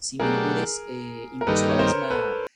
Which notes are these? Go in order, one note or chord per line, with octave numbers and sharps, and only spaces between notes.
B2 F#3 A3 D4 G4 G#4 A#4
A#4
G2 D#3 G3 A#3 D#4 A4 B4
C#5
A#4 C5
A4 B4